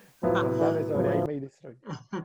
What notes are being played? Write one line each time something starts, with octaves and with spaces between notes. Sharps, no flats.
A2 F3 F#3 B3 E4
E3
A2 F3 F#3 B3 E4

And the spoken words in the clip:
contame sobre I May Destroy You.